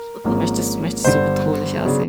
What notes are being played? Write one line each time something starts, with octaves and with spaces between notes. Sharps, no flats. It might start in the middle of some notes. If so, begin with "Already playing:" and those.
Already playing: A#4
G#1 G#2 F3 A#3 C#4
G1 G2 D3 C5
C#3 F#3 B3 D4